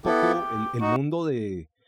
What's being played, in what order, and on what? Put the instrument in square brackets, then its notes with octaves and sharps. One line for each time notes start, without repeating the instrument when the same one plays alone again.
[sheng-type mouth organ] B3 E4 A4 [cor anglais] G4
[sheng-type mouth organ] D#4 [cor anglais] F#4